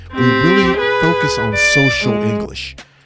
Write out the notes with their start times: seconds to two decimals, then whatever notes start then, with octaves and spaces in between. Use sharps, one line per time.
0.13 C4 G4
0.78 G#4 B4
1.55 D5 D6
2.04 G#3